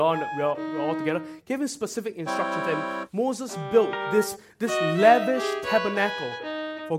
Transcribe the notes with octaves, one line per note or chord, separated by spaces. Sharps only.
G#5
D#4
G3 C4 E4 C#5 G5
G3
A#4
F#4 D#5
D#4 E5
G4 G#4
B4 C#5
B4 G#5
D#4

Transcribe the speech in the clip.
all, we're, all, we're all together. Gave him specific instructions, and Moses built this, this lavish tabernacle for